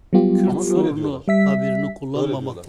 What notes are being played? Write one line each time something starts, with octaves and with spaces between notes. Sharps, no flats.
F#3 G3 B3 F4 G4
G3 E5 B6